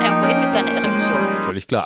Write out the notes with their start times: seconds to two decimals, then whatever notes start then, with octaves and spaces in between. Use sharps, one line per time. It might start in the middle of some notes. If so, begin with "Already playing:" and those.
Already playing: F3 A#3 D#4
0.08 G5
0.23 C#4
0.53 A#3 G5
0.84 G#3
0.99 D#4
1.14 G3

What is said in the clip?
irgendwo hin mit seiner Erektion. Völlig klar.